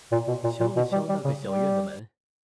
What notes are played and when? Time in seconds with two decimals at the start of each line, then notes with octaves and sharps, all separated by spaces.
0.12 A#2
0.28 B2
0.44 A#2
0.60 A#2
0.77 B2
0.93 G3
1.09 G3
1.25 C#3
1.42 G3